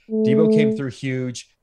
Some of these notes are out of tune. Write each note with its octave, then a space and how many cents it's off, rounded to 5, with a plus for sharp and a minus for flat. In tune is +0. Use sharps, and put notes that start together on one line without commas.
A3 -20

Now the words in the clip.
Deebo came through huge.